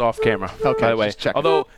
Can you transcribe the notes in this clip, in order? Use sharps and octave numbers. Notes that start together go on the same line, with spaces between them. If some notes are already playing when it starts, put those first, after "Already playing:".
A4
A4
G4